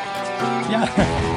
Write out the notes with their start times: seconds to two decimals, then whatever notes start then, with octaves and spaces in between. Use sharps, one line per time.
0.15 B2 F#3 B3 D5
0.40 C3 A#3 C4 F#4 D6 E6 F6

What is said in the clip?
yeah.